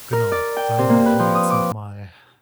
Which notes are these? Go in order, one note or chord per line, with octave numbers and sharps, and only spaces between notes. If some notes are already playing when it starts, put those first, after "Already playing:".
A#4
D5
G5
C3
A#3
B4
F3
D#6
D6